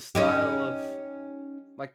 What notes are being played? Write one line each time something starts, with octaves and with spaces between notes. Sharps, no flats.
C#4 D#4 G4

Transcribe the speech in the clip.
style of like